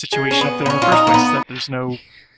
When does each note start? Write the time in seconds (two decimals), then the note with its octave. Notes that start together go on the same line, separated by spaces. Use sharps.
0.12 G#3
0.31 C#4
0.41 B3
0.66 B3
0.70 C#4
0.82 F4
0.92 D#4
1.07 A#3
1.14 B3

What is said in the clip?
situation up there in the first place. Is that there's no